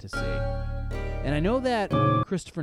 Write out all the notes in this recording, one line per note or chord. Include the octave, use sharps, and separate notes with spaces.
D1 C#4 C#5 G5 F6
D#3 G3 G4
D#2 A#2 C#3 F#3 C4 C#4 C#5 D6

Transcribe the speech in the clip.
to see. And I know that Christopher